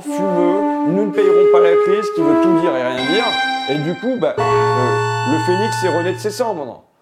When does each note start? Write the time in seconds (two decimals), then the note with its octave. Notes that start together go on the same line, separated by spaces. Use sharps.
0.05 D4
1.15 G#4
2.17 E4
2.97 C4 G5 G6
4.38 A#2 G#4 F5 A5 A#5 C#6 F#6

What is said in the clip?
fumeux. Nous ne payerons pas la crise, qui veut tout dire et rien dire. Et du coup, bah, euh, le phénix est rené de ses cendres.